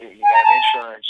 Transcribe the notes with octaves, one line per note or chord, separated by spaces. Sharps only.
G#5
A#5
A5